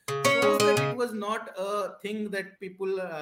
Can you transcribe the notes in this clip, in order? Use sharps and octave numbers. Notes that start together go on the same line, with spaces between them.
C#3
C#4 C#5
G#3
G#3 D#5
C#3